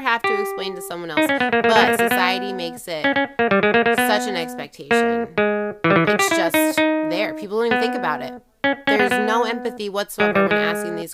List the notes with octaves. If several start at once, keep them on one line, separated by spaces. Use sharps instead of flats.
G4
D#4
C#4
B3
A#3
A#3
A#3
B3
A#3
A#3
B3
C#4
C#4
A#3
G3
G#3
A#3
A#3
B3
A#3
G#3
E3
G3
E3
G#3
G4
E4
D#4
D#4
B3
C#4
C#4
B3
B3
G#3
G3
G#3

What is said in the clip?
have to explain to someone else. But society makes it such an expectation. It's just there. People don't even think about it. There's no empathy whatsoever when asking these